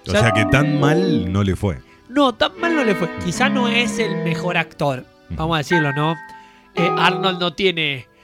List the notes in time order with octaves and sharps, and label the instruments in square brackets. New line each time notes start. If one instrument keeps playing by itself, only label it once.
[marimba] D#5 E5 F#5 G#5 C#6 D#6
B3 D4
C#4 G4 D#5 A#6
F#3 D4 C5
F4 A#4 D5 G5
E3 A#3 D4
[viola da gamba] B3 D#4 A4
C#3 G#3 A3
E3 A#4
[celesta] A5 G6 A#6
[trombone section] E3 F#4 [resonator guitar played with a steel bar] G#4 G5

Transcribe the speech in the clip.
O sea, que tan mal no le fue. No, tan mal no le fue. Quizá no es el mejor actor, vamos a decirlo, ¿no? Eh, Arnold no tiene